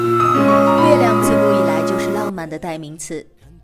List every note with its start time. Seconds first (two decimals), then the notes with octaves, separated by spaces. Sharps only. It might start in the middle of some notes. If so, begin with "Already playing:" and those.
Already playing: A#2 E6
0.20 D#6
0.34 G#3 C#4
0.48 C#6
0.67 A#5
0.78 A#2 B5
1.07 D#6
1.22 G#3 C#4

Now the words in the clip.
月亮自古以来就是浪漫的代名词，